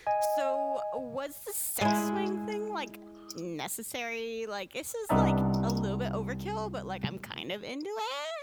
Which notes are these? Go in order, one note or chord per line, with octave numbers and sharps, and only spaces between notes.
D#5 G#5
G#3 E4
C2 B3 D4 D#4 E5 A5